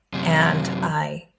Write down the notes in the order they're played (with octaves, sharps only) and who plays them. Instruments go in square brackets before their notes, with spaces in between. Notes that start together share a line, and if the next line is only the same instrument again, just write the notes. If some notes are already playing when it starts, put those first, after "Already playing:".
[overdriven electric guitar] F#2 C3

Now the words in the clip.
and I